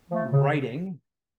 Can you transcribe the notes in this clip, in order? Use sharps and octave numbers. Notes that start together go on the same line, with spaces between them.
F3 A3
C#3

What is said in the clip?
writing,